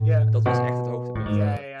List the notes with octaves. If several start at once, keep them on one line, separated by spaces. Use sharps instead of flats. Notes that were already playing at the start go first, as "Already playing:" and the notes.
Already playing: A2
B2
A2
G#2